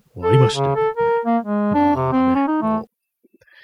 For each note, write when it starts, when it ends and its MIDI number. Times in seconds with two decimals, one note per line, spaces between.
0.24 0.48 69
0.54 0.75 49
0.76 0.89 69
0.97 1.19 70
1.25 1.38 58
1.43 1.71 56
1.74 1.95 62
1.96 2.10 48
2.13 2.35 60
2.35 2.43 61
2.47 2.59 63
2.62 2.77 57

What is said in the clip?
ありまして、ね、まあね、こう、